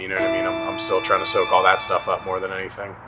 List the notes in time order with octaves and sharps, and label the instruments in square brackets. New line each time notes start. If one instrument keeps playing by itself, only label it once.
[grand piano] E4 E5 [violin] A5 D6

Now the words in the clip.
You know what I mean? I'm, I'm still trying to soak all that stuff up more than anything.